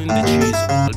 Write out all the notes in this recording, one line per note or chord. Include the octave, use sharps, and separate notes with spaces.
A2
D#2
A4
E4
C#3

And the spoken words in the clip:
indeciso Al